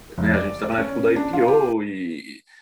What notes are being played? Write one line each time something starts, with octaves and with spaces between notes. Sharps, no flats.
F1
D5
C#4
D4
F4
G4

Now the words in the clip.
Né, a gente estava na época da IPO e